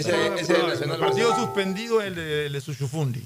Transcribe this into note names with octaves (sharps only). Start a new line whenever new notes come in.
F4 B4 D#5 E5 B5
E4 F4 G#4 B4 D6
G4 A#4 C5 G5 A5
F5 G5 A5 E6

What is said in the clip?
Ese- No, ese no, Nacional el partido suspendido el de, el de Suchufundi.